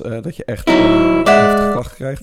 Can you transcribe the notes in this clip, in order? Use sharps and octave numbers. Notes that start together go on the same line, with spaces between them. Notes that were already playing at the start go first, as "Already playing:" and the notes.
F#3 D#4 E4
G#3 D5 E5 F#5